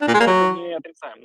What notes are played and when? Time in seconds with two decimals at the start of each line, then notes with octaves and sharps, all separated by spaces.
0.01 D4
0.08 A#2
0.14 G#3
0.20 A#3
0.27 F#3